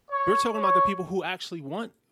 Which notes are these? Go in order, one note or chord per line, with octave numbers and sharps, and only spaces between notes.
C#5
C#5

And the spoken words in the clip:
we're talking about the people who actually want